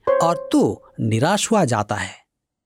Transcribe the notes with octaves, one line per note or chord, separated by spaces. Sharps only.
C5 C#5 C6